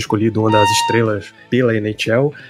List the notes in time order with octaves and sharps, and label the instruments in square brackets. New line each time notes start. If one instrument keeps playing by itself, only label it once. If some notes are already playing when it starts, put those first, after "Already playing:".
[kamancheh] A#5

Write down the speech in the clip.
escolhido uma das estrelas pela NHL,